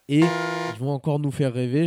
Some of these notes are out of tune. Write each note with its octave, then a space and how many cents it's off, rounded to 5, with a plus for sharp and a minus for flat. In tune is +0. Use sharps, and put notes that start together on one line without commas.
E3 +0 F4 +20 A#4 +15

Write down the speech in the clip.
Et ils vont encore nous faire rêver.